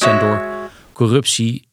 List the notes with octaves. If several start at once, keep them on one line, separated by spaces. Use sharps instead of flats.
G#3 F#4 C#5 E5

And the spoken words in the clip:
zijn door corruptie